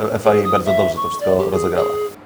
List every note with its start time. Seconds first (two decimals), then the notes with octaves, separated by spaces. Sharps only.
0.24 G#4
0.45 D#6
0.65 E5
0.96 C#6
1.21 D5
1.38 G4
1.52 G#4
1.76 G#4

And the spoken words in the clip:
FIA bardzo dobrze to wszystko rozegrała.